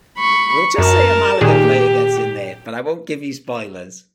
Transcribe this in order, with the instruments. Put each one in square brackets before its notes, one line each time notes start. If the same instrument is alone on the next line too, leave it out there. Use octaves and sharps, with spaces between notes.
[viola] B5 C#6
[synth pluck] F#2 [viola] A#4 A5
[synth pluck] A#2 D#3 G#4 [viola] G4